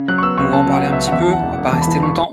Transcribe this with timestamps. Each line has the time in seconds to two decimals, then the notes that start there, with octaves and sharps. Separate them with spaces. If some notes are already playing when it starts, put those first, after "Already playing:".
Already playing: C#3
0.08 F#3 F#6
0.18 C#6
0.22 B3 E6
0.37 C#2 C#6
0.53 C#3 A5
0.67 F#3
0.73 F#5
0.82 B3
0.92 E5
0.98 C#2
1.07 F#5
1.12 E2 E5
1.22 A5
1.28 E3 F#5
1.43 E1
1.53 F#5
1.58 E1
1.73 E2 A5
1.82 B5
1.87 E3 A5
2.03 C#6